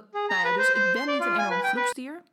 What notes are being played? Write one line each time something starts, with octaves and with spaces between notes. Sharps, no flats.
G#4
A#5
B4
C5
C5
C6
D5
F4
G#5
B4
G5
B4